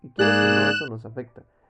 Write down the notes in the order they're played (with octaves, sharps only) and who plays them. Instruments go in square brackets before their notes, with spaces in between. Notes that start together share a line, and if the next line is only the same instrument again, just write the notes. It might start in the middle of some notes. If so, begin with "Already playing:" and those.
[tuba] G#2 [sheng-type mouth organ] A#3 G#4 D5 [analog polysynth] F#6 E7